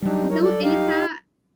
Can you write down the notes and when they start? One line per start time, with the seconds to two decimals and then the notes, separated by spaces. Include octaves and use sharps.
0.02 F#3 G3 D4 D#4 G4
0.29 D#4 A#4 C#5
0.42 A4 D5
0.62 D#4 G4 F5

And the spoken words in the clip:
Então, ele está.